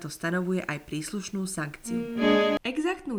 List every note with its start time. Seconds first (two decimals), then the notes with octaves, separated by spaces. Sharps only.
1.85 A#3
2.18 G#3 D4 G#4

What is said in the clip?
to stanovuje aj príslušnú sankciu. Exaktnú